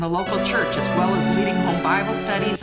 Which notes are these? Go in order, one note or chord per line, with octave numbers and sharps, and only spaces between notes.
F#5
B2 G3 B3 C#5 E5
D5
C#5 E5
A5
C#3 F#3 A3 C#4
F#5 A5
D3 F#3 C#4 E5 G5
C#3 G3 C#4 F#4 A4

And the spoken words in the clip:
the local church as well as leading home Bible studies